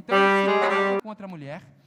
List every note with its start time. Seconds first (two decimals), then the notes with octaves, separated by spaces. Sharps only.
0.12 G3
0.46 G#3
0.61 F#3
0.69 G3